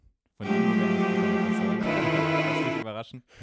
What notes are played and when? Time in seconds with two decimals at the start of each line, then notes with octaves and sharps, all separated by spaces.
0.43 F3 F#3 G#3 A3 G4
1.82 D#3 C#4 E4 F4 A4 B4